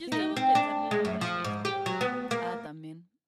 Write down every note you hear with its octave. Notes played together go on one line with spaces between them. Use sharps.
D#4
C4
D4
G#3
F#2
F3
G#2
G4
F#3
B3
A#3